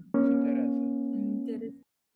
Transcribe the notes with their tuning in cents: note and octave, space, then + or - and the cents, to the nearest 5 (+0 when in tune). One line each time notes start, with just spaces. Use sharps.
A#3 +35 C#4 +0